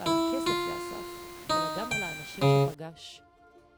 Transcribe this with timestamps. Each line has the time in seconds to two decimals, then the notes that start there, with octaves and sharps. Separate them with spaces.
0.06 E4
0.47 F4
1.50 D#4
1.91 G5
2.42 C#3